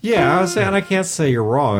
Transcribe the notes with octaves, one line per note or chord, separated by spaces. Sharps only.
F4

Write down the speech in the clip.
yeah, I was saying I can't say you're wrong.